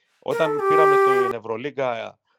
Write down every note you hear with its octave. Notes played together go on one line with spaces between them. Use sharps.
A#4
A4
G4